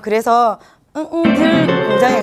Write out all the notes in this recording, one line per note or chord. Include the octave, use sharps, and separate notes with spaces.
A3 C4 C5 D5
G3 A#3 C4
C#3 F3 C#4
F#4 A4 C5 C#5
C5
G#3 C#4 A4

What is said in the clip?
그래서 응응들 공장에